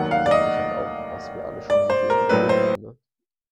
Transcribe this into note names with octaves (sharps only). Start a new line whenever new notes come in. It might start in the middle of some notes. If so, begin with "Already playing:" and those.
Already playing: F1 D#2 D#3 F#3 F#5
F5
D5
D#5
D5
C5
A#4
A#1 A2 F#3 A3 B4
C5